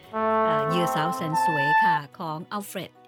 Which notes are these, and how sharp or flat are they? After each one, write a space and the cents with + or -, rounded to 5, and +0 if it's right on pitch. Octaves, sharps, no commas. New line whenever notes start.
A3 +0
C4 -5
A5 +0